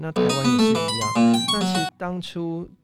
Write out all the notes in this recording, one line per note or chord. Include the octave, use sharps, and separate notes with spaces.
B1
D#4
B3
A3
E3
B5
C6
A#2
G5
C#6
F#3
F#4